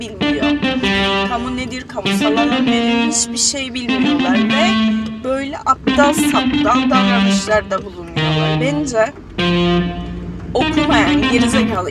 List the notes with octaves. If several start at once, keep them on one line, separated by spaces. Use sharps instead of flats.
D4
D4
C4
G3
G3
D4
D4
C4
A#3
C4
D4
C4
A3
A3
C4
D#4
D4
C4
D4
C4
G3
D#3
F3
D#4
D4
D4
D4
C4
A#3
A3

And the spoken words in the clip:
bilmiyor. Kamu nedir, kamusal alan nedir hiçbir şey bilmiyorlar ve böyle aptal saptal davranışlarda bulunuyorlar. Bence okumayan gerizekalı